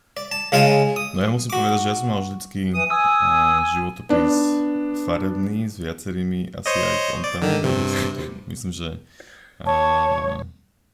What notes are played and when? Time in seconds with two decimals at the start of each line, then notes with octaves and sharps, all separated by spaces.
0.17 D5
0.32 A5
0.52 C#3 G#3 F4 F5 G#5 A5
0.96 D#6
1.50 F#4 D6
2.74 E3 D#6
2.90 G#5 D#6 E6
4.09 B3 D4
6.66 C5 C#5 D#5
7.24 D5
7.42 D3 D#3
7.64 G2 C3
9.66 C#5 A5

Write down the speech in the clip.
No ja musím povedať, že ja som mal vždycky uh, životopis farebný s viacerými asi aj fontami. Robil som to, myslím, že a,